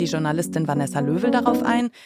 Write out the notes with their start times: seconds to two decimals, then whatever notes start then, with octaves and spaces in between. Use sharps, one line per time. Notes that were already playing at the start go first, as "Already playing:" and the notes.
Already playing: E2 D#3 A#3 C#4
0.13 F#3
0.45 F#3
0.76 F#3 B3
1.00 B3
1.08 E2
1.23 A#3 C#4
1.40 E2
1.47 B3 D#4